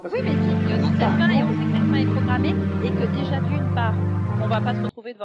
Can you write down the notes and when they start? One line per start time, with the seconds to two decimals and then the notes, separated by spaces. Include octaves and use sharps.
0.11 G2 D3 F3 A3
1.13 G#2 D#3
1.64 G3
2.15 F#2 D#3
2.66 F3
3.16 G2 D3 F3
4.17 A#2 F3 G#3